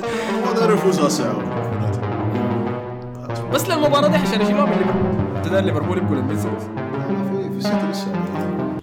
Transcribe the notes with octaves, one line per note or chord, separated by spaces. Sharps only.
A#3
A3
G3
F#3
F3
D#3
D3
B2
B2
B2
A#2
G#2
G2
G#2
A#2
A2
B2
A#2
B2
A#2
B2
B2
C#3
C3
F#3
F3
G3
G#3
G#3
F3
F#3
B2
C3
A2
G2
G2
G#2
A2
G2
G#2
G2
G#2
A2
C3
C#3
G3
G#3
G3
F3
D#3
C3